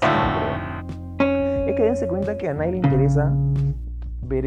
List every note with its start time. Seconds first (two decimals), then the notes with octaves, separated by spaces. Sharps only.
0.02 D2 A2 F#3 A3 F5
1.20 C#4
2.84 C#3